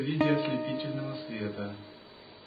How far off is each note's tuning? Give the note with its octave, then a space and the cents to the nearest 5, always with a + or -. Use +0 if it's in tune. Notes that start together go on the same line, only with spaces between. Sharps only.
D#4 -10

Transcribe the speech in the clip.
виде ослепительного света,